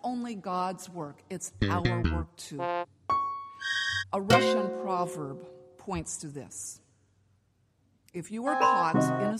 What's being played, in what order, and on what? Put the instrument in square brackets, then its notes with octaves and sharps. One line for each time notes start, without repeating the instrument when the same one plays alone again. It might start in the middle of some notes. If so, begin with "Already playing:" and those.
[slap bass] G2
A#2
D#2
[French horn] F3
[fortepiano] C#6
[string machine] G6 G#6 A#6
[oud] F#4 C5
[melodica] C4 G#5
[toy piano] A#4 B5 C6
[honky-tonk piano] C3 D#3 D#5 [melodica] F#4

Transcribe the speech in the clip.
only God's work, it's our work too. A Russian proverb points to this. If you are caught in a